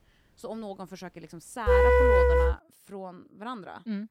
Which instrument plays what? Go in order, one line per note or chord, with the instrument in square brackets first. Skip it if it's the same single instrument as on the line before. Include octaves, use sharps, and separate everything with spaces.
[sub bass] C2 [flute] B4